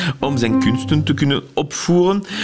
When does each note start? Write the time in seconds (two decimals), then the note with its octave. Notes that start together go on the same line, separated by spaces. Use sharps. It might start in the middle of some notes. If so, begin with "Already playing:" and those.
0.21 G2 C4
0.50 C4
0.78 G2